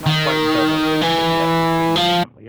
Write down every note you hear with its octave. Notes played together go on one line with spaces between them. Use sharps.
D#3
E3
F3